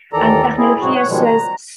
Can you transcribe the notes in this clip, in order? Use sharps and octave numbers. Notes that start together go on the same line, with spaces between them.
D#2 D#3 E3 A4 D5 A#5
C4 E4 G#4
G#2 B2 F#3 C4 F#4
C#5 F#5
B2 D#3 F3 G3 G#3
A#5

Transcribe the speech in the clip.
um tegnologieë soos